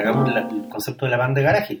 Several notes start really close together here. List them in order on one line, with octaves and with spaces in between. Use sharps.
A3 G4 A#3 C4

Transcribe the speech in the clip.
Hagamos la- el concepto de la banda de garaje.